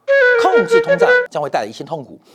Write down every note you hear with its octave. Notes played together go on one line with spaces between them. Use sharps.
C#5
B4
A#4
A#4
A#4
C#5
A#4
B4